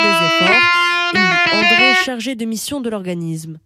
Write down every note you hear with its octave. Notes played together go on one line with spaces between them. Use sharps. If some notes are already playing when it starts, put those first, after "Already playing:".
Already playing: E4
F#4
F4
F#4
F4
E4
F4
F#4